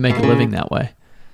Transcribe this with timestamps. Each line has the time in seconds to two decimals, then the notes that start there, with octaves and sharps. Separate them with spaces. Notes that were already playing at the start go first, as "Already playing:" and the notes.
0.10 B2
0.17 A#3
0.23 C#3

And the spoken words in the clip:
make a living that way?